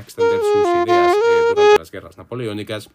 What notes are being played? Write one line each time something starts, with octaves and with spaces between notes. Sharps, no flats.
A#4
G#4
F4
F4
G#4
A#4
G#4